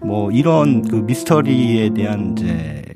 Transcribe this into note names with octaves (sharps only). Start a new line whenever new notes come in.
E4
F3
F3
A2
A#3
F3
E4
A2
E4
A2
F3
A#3
A2
A2
A2